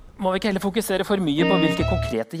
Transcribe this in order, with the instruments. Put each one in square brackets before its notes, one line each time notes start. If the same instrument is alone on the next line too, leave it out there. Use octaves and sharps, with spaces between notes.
[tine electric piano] F3 C#4 A#4 [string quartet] D#4
[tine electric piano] D2 A2 [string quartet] E5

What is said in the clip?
må vi ikke heller fokusere for mye på hvilke konkrete